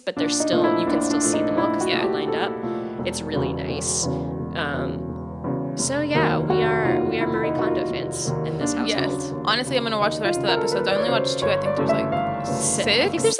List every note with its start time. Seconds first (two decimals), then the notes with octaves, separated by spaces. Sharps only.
0.16 A#1 D4
0.40 D#4
0.52 A#2 F3 A3
0.64 E4
0.87 A#1 D4
1.10 D4
1.23 A#2 F3 A3
1.34 D#4
1.57 A#1 E4
1.81 F#4
1.93 A#2 F3 A3
2.04 G4
2.28 A#1 A4
2.63 A#2 F3 A3
2.98 E1
3.33 E2 C#3 F#3
3.68 E1
4.03 E2 C#3 F#3
4.39 E1
4.74 E2 C#3 F#3
5.09 E1
5.44 E2 C#3 F#3
5.79 F1
6.15 D#2 D#3 F#3 A#3
6.49 F1 F#4
6.85 D#2 D#3 F#3 A#3 F4
7.20 F1 E4
7.35 E4
7.43 D#4
7.55 D#2 D#3 F#3 A#3 F#4
7.67 F4
7.90 F1
8.25 D#2 D#3 F#3 A#3
8.61 D#2 D4
8.95 C#3 F#3
9.31 D#2
9.66 C#3 F#3
10.01 D#2 D#4
10.25 F4
10.36 C#3 F#3
10.48 A#4
10.56 A4
10.64 A#4
10.72 D#2 B4
10.90 D5
10.98 C#5
11.07 C#3 F#3 C5
11.42 G1 C#5
11.66 D5
11.77 F#2 C#3 E3 A3
11.89 E5
12.12 G1 F5
12.47 F#2 C#3 E3 A3
12.83 G1
13.18 C#3 E3 A3